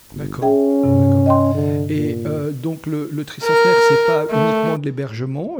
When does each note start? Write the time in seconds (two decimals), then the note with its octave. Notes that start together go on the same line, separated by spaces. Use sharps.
0.12 G1
0.42 C#4 G#4 E5 G5
0.84 G2 C3
1.26 D#5 G5 C6
1.55 D3
1.97 A#2
3.44 A#4
4.31 A3